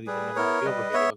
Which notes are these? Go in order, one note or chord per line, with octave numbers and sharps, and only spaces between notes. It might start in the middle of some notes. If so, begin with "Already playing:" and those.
G3 G#4 B4
B3 E4 A#4 C#5
G3 B4 D#5
B3 C#5 E5